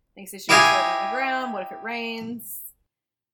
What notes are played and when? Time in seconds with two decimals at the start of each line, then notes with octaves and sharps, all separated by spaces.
0.49 E4 G4 D#5 F5 G#5